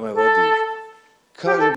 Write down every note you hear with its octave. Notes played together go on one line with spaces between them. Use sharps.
A4
G4
A4